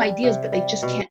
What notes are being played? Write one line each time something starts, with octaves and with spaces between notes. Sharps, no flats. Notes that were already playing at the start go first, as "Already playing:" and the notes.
Already playing: G3
C3
G3
B2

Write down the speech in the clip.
ideas, but they just can't